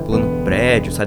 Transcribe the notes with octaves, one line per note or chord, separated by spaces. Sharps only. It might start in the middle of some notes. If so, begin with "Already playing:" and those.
Already playing: G1 E3
E1 B3
E1